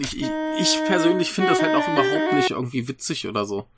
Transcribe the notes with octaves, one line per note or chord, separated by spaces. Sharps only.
D#4
F#4
D#4
D4
G4
D#4
F#4